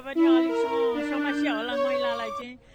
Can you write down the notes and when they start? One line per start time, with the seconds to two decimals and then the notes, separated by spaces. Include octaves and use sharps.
0.15 E4
0.49 A#4
0.94 D4
1.27 G6
1.71 C#5
2.10 D6